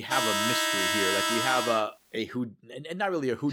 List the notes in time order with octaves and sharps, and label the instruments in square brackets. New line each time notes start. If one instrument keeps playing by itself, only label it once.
[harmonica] D#4 E4